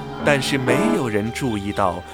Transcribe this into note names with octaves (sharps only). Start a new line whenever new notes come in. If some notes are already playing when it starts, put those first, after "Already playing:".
Already playing: D2 C#3
D2
G#3 D4 E4